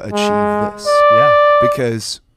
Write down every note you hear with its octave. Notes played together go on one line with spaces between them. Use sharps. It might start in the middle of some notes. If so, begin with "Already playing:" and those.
G#3
D5